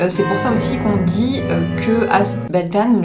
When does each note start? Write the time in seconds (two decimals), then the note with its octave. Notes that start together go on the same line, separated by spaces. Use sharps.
0.15 G#2 D#3 F#4 C5
0.46 A1 E2 G2 D#3 F#3
0.89 F#2 A2 E3
1.34 E2 B4 D5
1.75 G#4 B4
2.13 A#2 C#3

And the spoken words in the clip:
euh, c'est pour ça aussi qu'on dit euh, que à Beltane,